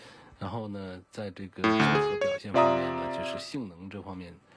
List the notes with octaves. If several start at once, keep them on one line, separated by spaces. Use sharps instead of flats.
A2
D2
G#4
C#5
C3 F4 D5 E5 A#5 D#6